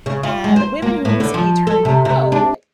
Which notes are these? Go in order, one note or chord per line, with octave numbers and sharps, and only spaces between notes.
C#3
F4
G#3
C5
A#3
A2
D3
F3
A4
C3
C3
D4